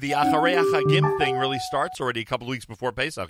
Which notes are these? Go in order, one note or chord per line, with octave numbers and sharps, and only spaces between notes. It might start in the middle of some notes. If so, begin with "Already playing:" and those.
F#5
C#4 D#4
G4
D3
G#5 A5 D6
F#5